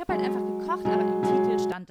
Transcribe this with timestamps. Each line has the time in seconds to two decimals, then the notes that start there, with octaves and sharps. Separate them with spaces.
0.09 F#3 G#3
0.85 F#3 G#3
1.23 F#3 G#3